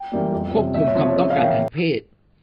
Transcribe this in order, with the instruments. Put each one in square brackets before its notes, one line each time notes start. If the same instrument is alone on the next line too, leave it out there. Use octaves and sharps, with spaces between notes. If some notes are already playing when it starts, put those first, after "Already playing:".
Already playing: [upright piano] G5
E3 G3 A#3
F2
C3 G3 C#4
A#2 E5
C#5
F3 C4
C#5
C#3 E5
C#5 F5
E3 A#3
E5 G5